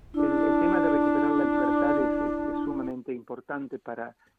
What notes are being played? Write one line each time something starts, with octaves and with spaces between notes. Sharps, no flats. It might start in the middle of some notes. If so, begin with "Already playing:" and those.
D4 E4